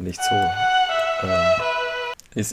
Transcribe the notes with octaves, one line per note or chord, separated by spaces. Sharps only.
F#5
F#5
E5
E5
B4